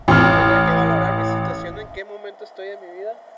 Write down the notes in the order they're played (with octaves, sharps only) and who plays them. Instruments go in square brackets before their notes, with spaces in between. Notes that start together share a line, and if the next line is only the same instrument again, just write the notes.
[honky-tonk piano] A1 F6